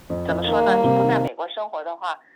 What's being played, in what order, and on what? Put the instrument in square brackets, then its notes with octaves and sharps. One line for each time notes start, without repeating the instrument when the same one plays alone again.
[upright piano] F2
F2
[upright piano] D#3 [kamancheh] A#3
[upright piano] G3
C3
D#3